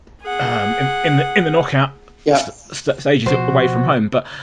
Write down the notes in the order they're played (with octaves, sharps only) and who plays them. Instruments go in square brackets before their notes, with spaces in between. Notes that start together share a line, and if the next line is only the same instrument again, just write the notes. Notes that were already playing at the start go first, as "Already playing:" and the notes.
[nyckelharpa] G#4 F#5
[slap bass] B2 F3 [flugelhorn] F#4 [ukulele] C5